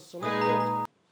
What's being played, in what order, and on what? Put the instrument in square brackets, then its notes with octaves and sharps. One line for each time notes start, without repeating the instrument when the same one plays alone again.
[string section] A#2 G#3 D#4 G#4 B4 [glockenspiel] D#6
[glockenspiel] A#5
A#5